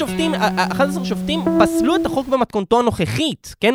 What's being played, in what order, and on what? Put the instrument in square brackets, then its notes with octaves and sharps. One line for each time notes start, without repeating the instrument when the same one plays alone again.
[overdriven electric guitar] F#3
[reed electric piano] E4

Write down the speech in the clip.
שופטים, 11 שופטים פסלו את החוק במתכונתו הנוכחית, כן?